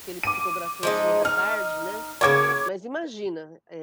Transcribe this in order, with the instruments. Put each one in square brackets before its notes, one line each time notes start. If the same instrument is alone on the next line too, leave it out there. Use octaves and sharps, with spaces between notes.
[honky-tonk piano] D6 D#7
[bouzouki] F3 G#3 D#4
[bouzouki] D#4 [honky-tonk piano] F6
[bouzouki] C#3 A#3 F#4 [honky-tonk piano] C#5 D6 G#6